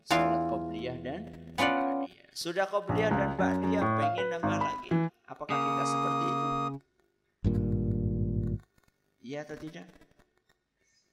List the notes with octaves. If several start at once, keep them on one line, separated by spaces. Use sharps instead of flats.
E2 E3 F4 F5
B3 C#4 F4 D5 F#5
A#1
C#2
F#2
F#2
A2
F5
B4
G#1
B5
E3
C#3 A#3 D#6
G#1 G2 A#2